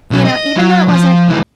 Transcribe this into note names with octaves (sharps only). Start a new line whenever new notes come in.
B1 F#3
D#5
F#3
F3
C#2 E3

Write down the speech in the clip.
you know, even though it wasn't